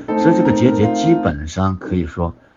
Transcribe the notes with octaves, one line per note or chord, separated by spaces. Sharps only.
A3 C4 D#4 A4
A#4
F4